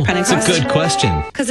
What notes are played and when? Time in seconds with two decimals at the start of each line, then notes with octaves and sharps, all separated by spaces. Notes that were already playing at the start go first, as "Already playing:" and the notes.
Already playing: G2 D3
0.11 G3
0.29 A3
0.47 B3
0.65 C#4
0.84 G4
1.02 A4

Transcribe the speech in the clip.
Oh, Pentecost. It's a good question. Because